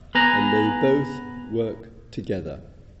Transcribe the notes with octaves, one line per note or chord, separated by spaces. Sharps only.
B3 B4 G#5 A#5